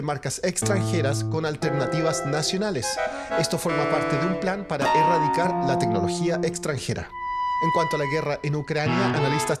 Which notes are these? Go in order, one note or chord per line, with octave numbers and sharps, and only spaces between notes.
A2 A3
E3 F4 G4 C5 E5
C5 G#5
B4 D#5 E5 F#5 G5
C#4
A3 C#4 B4 C#5 E5
D3 E3
C#4 F#4 D#5 A5 A#5
F3
B5
B2 A#4 E5 G#5
E4 G#4 A4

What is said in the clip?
marcas extranjeras con alternativas nacionales. Esto forma parte de un plan para erradicar la tecnología extranjera. En cuanto a la guerra en Ucrania, analistas